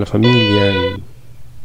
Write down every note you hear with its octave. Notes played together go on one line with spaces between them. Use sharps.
B4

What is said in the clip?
la familia y,